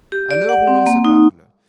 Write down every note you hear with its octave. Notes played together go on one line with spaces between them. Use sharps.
G4
D5
F#5
C4
A#3
D#4